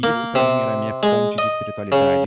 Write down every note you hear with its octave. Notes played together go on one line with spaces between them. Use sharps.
A#3
C3
G#3
D#5
C#3